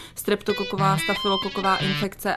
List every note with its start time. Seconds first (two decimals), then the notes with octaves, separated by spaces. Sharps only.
0.50 B4
0.79 D#3
0.98 E4
1.17 C6
1.43 C#4
1.64 C5
1.80 D3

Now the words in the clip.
streptokoková, stafylokoková infekce